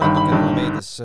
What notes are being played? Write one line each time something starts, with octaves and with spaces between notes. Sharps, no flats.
G1 G2 D#3 B5
B5
G1 G2 D#3